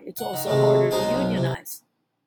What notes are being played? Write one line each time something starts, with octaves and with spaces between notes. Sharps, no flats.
F#5
D#3
C3 D#3 G#3 A3
B1 D#4 C5 G#5 A5 C6
B1
C3